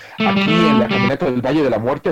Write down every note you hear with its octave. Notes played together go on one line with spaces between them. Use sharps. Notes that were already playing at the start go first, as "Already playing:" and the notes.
A3
G3
G3
A3
G3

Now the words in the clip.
aquí en la caminata del Valle de la Muerte.